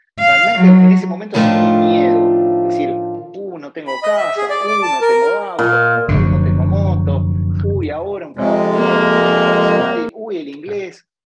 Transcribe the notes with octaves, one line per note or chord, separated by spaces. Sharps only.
F5
F#3
A2 D#3 F3 A3 D4 F4
B5
D#5
E5
G#4
D5
D6
A5
A#4
A#2
F1 F#2 D3
F2 C3 G#3
A#3